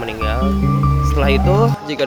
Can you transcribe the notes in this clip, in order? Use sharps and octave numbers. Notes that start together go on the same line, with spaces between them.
C#2 D6
G3
C#3
C#2 D6
C#2
G3
C#3